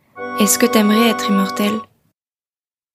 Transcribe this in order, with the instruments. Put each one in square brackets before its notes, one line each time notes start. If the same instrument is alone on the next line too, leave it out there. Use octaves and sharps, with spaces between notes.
[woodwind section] G2 B3 B4 F#5 C#6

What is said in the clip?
Est-ce que t'aimerais être immortel?